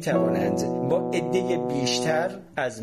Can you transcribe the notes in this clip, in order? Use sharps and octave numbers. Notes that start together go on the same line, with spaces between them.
B2 F3 E4 C#5